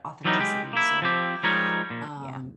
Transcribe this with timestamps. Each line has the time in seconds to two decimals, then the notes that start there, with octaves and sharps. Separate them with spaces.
0.25 E3 F#3 G3 B3 D4 D#4
0.39 G#3 G4
0.73 A#3 E4
1.02 F3 C4 G4
1.43 F3 G3 G#3 D#4 A#4 C#5
1.90 A#2